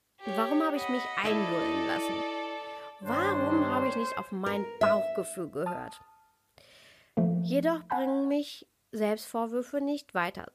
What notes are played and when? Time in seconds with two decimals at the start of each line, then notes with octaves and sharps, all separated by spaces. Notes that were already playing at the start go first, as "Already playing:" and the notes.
0.21 G4 C#5
0.76 D#5 F#5 B5
1.24 D#4 E4 A4 D5 E5
3.04 G2 D#3 C#4 D4 C5 C#5
4.46 A#4
4.81 E5
5.66 A5 D#6 F6
7.17 F3 A3 A#3
7.90 F#5 G#5 A5 B5 C6 G6